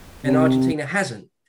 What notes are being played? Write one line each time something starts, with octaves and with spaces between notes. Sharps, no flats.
C3